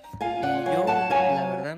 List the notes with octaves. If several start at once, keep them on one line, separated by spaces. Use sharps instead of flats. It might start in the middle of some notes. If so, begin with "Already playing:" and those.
F4 F5 G#5
D5 F#5
F#3 F5 G#5
F#5 A5
F#3 F5 G#5